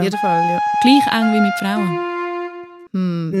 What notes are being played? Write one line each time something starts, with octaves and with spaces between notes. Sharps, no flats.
G#5
F5
F4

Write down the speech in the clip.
Auf jeden Fall, ja. Gleich eng wie mit Frauen? Hm.